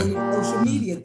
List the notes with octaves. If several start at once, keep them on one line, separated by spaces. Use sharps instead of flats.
A#2 G3 A#3 G4
G4